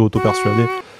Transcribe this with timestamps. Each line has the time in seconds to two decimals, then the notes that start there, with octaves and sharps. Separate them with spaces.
0.15 F#4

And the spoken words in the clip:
auto-persuadé,